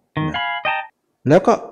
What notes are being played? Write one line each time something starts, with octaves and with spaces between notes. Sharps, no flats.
D#3
F5 G#5 B5
D#5 G5 A5 A#5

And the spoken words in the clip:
นะแล้วก็